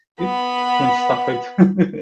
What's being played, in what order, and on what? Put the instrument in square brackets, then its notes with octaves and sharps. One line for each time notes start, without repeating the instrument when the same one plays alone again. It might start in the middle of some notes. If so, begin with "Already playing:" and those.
[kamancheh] B3 B5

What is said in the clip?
E pronto, está feito.